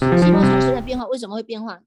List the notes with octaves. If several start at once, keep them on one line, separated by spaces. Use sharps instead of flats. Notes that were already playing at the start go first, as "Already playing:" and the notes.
C3
F3
F3
G3
C3